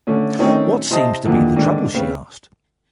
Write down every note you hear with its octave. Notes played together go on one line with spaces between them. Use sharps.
D3 A3 C#4
D#3 F#3 A3 C4 C#4 D#4
C3 E4 C5 D#5 A5
D#2 A#2 D3 E3
G#2 D3 D#3 D4
C#3 B3 C4